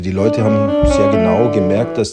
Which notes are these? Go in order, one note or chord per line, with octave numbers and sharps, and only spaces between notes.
D4
B3
C#4
D4
C#4
A3
D3
F#3
E3